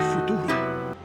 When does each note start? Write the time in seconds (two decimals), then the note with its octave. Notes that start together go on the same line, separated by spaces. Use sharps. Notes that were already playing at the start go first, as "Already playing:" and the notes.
Already playing: D#3 A3 D#4 F#4
0.48 C3 F#3 B3 E4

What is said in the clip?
futuro.